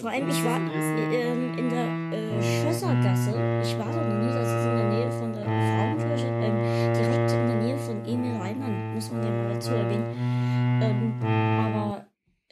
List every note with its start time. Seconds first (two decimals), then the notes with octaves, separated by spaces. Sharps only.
0.18 E3
0.72 D#3
1.24 E3
2.29 A#2
2.82 B2
3.35 A#2
3.86 A#2
5.44 A2
5.97 A#2
8.08 A2
8.60 A2
9.13 A#2
9.65 A#2
10.16 B2
11.22 A2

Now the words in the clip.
Vor allem, Wo ich war in Dresden? ähm, in der äh, Schössergasse. Ich war dort noch nie. Das ist in der Nähe von der Frauenkirche, ähm, direkt in der Nähe von Emil Reimann, muss man ja mal dazu erwähnen. Ähm, aber